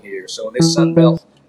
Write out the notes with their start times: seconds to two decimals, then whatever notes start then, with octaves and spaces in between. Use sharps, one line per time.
0.59 E3
0.78 E3
0.96 E3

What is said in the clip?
here. So in this Sun Belt